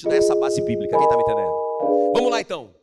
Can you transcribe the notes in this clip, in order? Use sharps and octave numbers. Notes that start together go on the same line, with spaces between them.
F4 G#4 D#5
A#4 D#5 G#5 B5
D4 G#4 B4 D5 F5